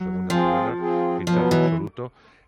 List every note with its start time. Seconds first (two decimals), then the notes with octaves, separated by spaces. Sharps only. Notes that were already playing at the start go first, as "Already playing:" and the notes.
Already playing: F#3
0.30 F3 C4 F4 G#4
0.78 C4 F4 G#4
1.27 B2 F3 F#3 B3
1.51 E3